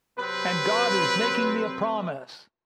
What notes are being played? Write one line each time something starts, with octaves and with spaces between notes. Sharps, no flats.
C3 F#3 C4 B4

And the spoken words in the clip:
And God is making me a promise